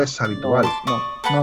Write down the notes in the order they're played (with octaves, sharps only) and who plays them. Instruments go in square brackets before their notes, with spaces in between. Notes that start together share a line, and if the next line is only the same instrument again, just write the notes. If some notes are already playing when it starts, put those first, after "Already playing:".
[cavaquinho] D5
A5 C6 D6
D5 C#6 D#6
A4 B4 F#5 B5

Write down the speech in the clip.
es habitual. No, es, no. No,